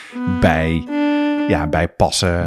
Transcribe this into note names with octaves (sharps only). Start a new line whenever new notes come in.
B3
D4